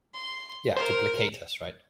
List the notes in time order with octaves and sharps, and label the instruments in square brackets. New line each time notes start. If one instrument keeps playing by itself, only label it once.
[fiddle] C6
[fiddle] A#4 [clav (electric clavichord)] C5